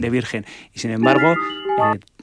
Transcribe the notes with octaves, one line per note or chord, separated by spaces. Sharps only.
D#4 E4 G4 G#5 A6 F7
F6 B6 C7
D#6
F#7
G4 G#5
D#5 A5 C#6 D#6 A6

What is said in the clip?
de virgen. Y sin embargo, eh,